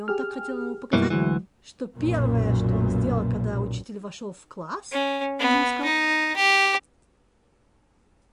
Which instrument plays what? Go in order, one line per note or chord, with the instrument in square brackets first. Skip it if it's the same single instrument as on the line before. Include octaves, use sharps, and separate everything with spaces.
[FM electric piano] G4 G#4 F6
[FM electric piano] F#2 E4 [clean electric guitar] B2 G3 A#3
[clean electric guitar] D2 E3 [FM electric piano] F#3 G#3
[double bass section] B1 F#2 A#2
[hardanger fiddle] C#4
B3
D#4
G4